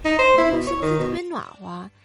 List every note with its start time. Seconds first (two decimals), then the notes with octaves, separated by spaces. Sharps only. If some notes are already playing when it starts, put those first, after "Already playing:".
0.05 D#4
0.19 C5
0.38 E4
0.52 B2
0.67 C#5
0.82 D#3
0.99 B2